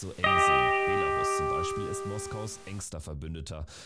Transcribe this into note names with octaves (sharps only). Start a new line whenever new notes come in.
G4 D#5